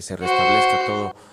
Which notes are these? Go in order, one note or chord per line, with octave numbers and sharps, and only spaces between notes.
F#4 C5